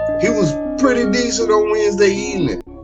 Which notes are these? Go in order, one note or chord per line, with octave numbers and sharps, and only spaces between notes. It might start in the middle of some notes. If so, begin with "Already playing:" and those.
Already playing: D#5
D4
D4
D4
C4
G#4
C4
C4
F4
F4
F4
F4
C4
F4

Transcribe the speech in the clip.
he was pretty decent on Wednesday evening,